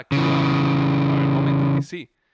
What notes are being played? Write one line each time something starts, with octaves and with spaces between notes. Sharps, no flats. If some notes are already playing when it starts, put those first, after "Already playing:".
C#3 E3